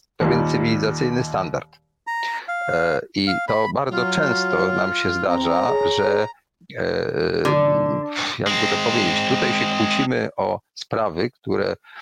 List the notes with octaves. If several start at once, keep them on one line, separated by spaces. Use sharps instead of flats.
D#2 A#2 G3
A#5
F5
F5
B5
F#3 F4
C4 A#5
G#4 C#5
D3
G#3 C4